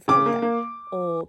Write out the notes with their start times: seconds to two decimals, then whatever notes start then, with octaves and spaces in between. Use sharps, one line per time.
0.08 C#3 D6
0.26 A#3
0.42 A#3